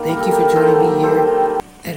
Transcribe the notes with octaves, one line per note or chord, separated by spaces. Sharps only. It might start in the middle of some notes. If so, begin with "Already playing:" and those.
Already playing: D#3 A#3
G3 A#4
A4
D#3 G4 A#4
D#3 A4 C5
A#3
G3 A4 C5
D#3